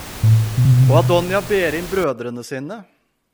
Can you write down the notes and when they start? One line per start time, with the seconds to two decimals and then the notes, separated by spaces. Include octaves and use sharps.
0.23 A2
0.57 B2
0.65 C3
0.72 B2
0.80 C3
0.87 B2